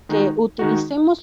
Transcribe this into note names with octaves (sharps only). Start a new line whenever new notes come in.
D#3 G#3 D#4 F#4
D#3 G#3 D#4 F#4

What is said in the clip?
que utilicemos